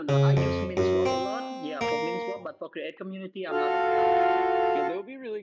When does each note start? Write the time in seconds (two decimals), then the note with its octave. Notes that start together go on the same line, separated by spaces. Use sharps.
0.09 C#3
0.37 F2
0.77 F#2
1.06 C4
1.81 A#3
3.50 F4 F#4 A4 F5